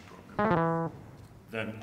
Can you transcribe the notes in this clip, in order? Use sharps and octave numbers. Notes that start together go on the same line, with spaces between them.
G#3
A3
F3
E3